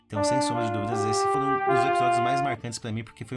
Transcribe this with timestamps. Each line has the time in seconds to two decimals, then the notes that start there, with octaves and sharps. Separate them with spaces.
0.16 D4
0.54 F4
0.92 G4
1.69 F4